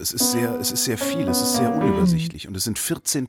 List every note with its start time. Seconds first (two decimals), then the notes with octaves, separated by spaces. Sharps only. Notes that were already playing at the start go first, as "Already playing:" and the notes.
0.20 B3
1.01 C#4
1.28 B3
1.54 A#3
1.81 G3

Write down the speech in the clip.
Es ist sehr, es ist sehr viel, es ist sehr unübersichtlich und es sind 14